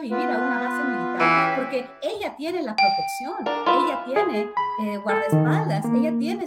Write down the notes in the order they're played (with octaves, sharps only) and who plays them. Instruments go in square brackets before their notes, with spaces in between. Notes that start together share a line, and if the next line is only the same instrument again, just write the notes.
[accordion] B3 F4 B4
[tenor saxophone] E3
[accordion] C#4 G4 E5
[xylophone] G5
[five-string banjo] D4 A#4
F4 B4 E5
[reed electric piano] G#4
B5
A4
D#3
A#3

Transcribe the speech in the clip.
vivir a una base militar porque ella tiene la protección, ella tiene eh, guardaespaldas, ella tiene